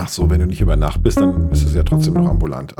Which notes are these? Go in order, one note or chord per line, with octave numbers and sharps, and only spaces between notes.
D#2
G1
E1
C#4
E2
D2
D#1
D#3
F3
F#1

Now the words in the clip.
Ach so, wenn du nicht über Nacht bist, dann ist es ja trotzdem noch ambulant.